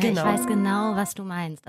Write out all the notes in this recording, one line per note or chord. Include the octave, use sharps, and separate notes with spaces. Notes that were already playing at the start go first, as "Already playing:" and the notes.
B3 F4